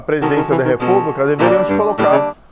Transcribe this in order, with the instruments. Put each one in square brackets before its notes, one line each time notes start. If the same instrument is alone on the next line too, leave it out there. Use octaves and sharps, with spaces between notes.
[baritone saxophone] D#3 [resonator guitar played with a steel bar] F3 G#3 C#4 F#4 A4
[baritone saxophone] D#3
E3
D#3
[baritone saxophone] B2 [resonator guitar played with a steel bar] F3 G#3 C#4 F#4 A4
[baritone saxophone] A#2 [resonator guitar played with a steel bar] D3 G3 A#3 D4 G4
[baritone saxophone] G2
[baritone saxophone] A2 [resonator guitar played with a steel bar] D3 G3 A#3 D4 G4
[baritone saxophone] C#3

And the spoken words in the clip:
presidência da República deveriam se colocar,